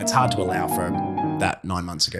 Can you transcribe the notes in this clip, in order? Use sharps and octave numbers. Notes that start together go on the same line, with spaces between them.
A#3 E5
G2
F5
F#3
F#5
D#3
A#3 G#5
G2
G5
F#3
G#5
D#3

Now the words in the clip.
It's hard to allow for that nine months ago.